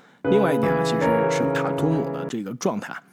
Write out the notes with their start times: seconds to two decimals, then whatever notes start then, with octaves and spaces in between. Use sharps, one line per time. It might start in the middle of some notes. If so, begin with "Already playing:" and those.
0.24 C#3 B4
0.63 E3
1.01 C#3 A#4 C#5
1.40 C#3
1.78 E3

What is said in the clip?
另外一点呢，其实是塔图姆的这个状态。